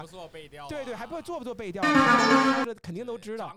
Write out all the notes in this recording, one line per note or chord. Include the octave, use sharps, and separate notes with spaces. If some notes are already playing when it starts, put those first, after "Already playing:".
D4
C4
A#3
A4
C4